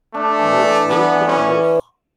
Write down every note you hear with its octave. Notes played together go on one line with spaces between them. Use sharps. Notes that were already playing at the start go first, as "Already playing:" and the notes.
A3 D4
E3
D4
E3 B3
E3
C#4
E3